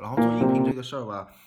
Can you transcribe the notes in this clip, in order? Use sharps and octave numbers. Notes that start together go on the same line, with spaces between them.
A#2 A#3
C3 C4